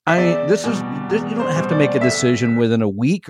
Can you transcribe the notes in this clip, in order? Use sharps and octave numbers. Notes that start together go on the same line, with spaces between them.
E5
E2 D5
B2 G3
E2
C5
B2 G3
D5
D2 E5